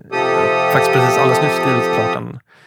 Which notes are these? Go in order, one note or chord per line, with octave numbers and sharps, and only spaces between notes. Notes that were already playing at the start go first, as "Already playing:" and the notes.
C3 F3 G4 A4 D#6